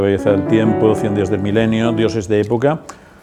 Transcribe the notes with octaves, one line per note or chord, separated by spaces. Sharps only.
C#4
D3 D4
E3 E4
F#3 F#4
G3 G4
E3 E4